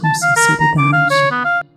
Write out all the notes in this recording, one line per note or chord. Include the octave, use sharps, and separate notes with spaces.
A5
F5
A#4
A#5
D6
F5
C#5
B3
F5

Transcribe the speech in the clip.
com sinceridade,